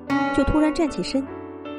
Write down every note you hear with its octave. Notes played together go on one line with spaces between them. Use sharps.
C#4